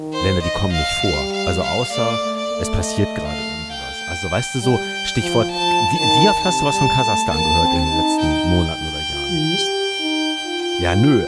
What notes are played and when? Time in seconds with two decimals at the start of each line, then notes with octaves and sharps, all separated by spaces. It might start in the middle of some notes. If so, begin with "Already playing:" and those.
Already playing: D#3
0.13 C5
0.43 D#5
0.73 F5
1.02 G3 F5
1.32 F5
1.63 F5
1.92 A3 D5
2.22 A3
2.37 D5
2.52 A3
2.82 D#5
3.27 F5
3.72 G5
4.62 G3 G5
5.21 F3
5.51 F3 A5
5.96 D#3 A5
6.40 C3 A5
6.70 G3
7.01 A3
7.30 A#3 A5
7.61 C4
7.75 A5
7.90 D#4
8.20 G5
9.11 F4
9.55 G4
10.00 D#4
10.45 F4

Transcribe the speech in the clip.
Länder, die kommen nicht vor. Also außer es passiert gerade irgendwie was. Also weißt du so, Stichwort, wie, wie oft hast du was von Kasachstan gehört in den letzten Monaten oder Jahren? Nichts. Ja, nö.